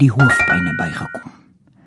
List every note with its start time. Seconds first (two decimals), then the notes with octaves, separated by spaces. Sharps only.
0.20 F6
0.30 A#6
0.40 D7
0.49 F#6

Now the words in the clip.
die hoofpyne bygekom.